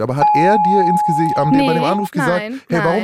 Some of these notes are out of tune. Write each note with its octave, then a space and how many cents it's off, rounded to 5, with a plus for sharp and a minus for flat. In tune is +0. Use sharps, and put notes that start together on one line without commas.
G#5 +20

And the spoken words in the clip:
Aber hat er dir ins Gesicht, am, Nee, bei dem Anruf gesagt, nein, hey, warum